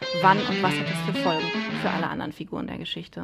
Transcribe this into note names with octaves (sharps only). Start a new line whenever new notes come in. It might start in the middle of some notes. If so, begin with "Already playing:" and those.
C5
D#3
B3
G3
D3
E3
C#4
A#5
G#4
A3
D#2
F#2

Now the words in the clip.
Wann und was hat das für Folgen für alle anderen Figuren der Geschichte?